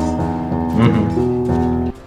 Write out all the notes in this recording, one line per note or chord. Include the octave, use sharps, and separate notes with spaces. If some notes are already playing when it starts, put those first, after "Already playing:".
Already playing: E2 D#4
E2
E2
E3
B2
E2